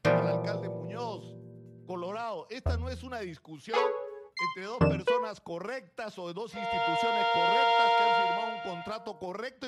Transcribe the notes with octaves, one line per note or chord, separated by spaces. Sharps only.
A#2 E3 F3 G3 B3 G4
E2
G#4 A4 B4 C#5
C6 C7
F2 C3 D#3 D4 E7
B4
A#4 F5